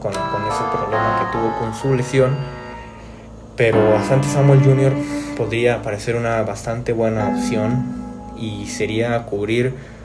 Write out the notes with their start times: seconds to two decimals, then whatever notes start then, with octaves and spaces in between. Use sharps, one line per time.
0.13 G3 E4 E6
0.49 A#3 B3 A4
0.92 F#3 C4 F4 F#4 C#5 D#5
1.33 D#2 C#4 A4
1.80 B2 A#5
3.73 G2 D4 D#4 F4
7.18 G3 G#3 B3 G#5 E6